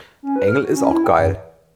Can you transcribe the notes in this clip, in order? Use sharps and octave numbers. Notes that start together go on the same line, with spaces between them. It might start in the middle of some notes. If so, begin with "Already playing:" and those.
C#4
B4
F6
F#4
C#4
E4
G5
F#2